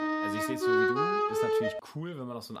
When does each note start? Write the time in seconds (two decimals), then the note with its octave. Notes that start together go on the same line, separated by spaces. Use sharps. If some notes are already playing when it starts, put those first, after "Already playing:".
Already playing: D#4
0.60 F#4
0.94 G#4
1.28 A4
1.62 D#5